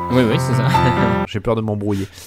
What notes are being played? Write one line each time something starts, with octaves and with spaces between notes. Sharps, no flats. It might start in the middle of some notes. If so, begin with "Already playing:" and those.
Already playing: F2 B5
C4
C3
C3
F2 A5
G3